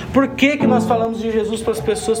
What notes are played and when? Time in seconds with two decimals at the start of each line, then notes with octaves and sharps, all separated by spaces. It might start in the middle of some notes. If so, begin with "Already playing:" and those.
Already playing: B2 G3
0.60 A2 F3 A3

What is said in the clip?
Por que, que nós falamos de Jesus para as pessoas?